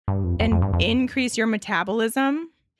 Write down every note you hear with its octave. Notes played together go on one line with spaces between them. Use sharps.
G2
F2
F2
F2
G2
F2